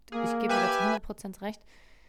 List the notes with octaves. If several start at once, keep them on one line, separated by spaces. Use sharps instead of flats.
A#3 G#4
G4 B4 E5 G#5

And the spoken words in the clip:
ich gebe ihr dazu 100% recht.